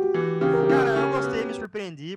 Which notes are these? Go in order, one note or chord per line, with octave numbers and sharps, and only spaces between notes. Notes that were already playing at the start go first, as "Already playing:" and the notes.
Already playing: F#4 G4
E3
C#3 G4
A#4
G4
C#3
C#4
B3